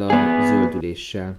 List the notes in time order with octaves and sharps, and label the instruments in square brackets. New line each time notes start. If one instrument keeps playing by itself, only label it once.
[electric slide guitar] B3 G#4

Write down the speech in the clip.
a zöldüléssel?